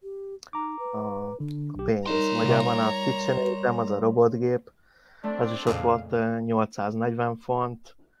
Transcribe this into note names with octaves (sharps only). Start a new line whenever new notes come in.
G4
D#4 A#5 D6
B4
D3 D4
B1 G4
G3 D#4 A#4 C#5 A#5 C6
A3 C4 D4 D5
F2 A#2 C#3 F5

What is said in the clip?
a, a pénz. Vagy Aha. van a KitchenAid, az a robotgép, az is ott volt 840 font,